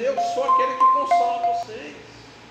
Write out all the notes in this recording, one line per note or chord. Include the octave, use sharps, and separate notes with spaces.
F5
C6
C6
F5
F5